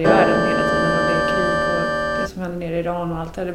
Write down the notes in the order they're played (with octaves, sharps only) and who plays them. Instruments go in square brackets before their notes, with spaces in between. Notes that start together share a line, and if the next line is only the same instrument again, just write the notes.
[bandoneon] D#2 D5 G6 [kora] C#3 E3 A3